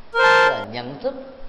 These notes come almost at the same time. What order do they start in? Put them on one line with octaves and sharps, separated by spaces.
A#4 C5 A5